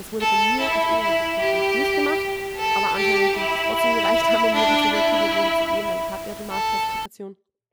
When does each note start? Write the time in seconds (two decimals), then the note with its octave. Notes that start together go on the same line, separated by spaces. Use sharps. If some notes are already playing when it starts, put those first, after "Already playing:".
0.20 A4
0.60 E4
0.99 E4
1.39 G4
2.56 A4
2.96 G4
3.35 E4
3.75 E4
4.54 D4
4.93 E4
6.50 A4